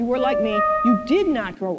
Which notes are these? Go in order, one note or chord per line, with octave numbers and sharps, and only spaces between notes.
D5
D#5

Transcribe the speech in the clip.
you were like me, you did not grow